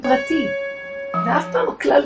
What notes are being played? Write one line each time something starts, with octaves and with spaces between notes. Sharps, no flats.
C#5
F3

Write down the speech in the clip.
פרטי. ואף פעם הכלל